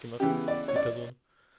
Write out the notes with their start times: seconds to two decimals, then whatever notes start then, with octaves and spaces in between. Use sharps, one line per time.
0.20 C#3 E3 B3 G4
0.48 D5
0.68 C#5
0.76 D5